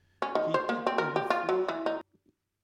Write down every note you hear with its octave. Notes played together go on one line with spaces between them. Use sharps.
C#4
D#3
C5
A#3
C4
A#4
G4
F4
F#3
E3
D#4